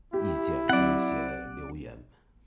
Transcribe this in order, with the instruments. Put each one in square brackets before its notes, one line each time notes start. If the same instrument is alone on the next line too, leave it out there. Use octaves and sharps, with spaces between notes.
[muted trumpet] E4 [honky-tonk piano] G4
[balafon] F#3 C4 [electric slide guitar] D5 F#5